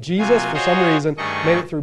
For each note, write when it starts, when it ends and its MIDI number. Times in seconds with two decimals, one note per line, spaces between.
0.19 0.52 48
0.19 0.52 54
0.19 0.52 65
0.19 0.52 80
0.54 0.97 65
0.54 0.97 66
0.54 0.97 68
0.54 0.97 72
0.54 0.97 73
0.54 0.97 75
1.18 1.60 43
1.18 1.60 51
1.18 1.60 57
1.18 1.60 68
1.18 1.60 75
1.18 1.60 85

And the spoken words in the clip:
Jesus, for some reason, made it through